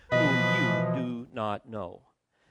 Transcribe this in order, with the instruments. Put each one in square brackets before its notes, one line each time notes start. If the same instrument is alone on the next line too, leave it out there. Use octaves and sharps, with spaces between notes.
[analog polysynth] B2 E3 [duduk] F3 [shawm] B4 [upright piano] D#5